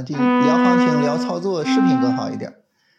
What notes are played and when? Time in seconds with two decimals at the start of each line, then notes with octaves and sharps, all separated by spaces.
0.15 B3
1.62 C4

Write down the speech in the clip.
就聊行情、聊操作，视频更好一点？